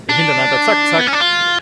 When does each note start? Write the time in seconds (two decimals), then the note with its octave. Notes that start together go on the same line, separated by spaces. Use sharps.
0.09 D4
0.99 B3
1.07 C#4
1.13 D4
1.20 F4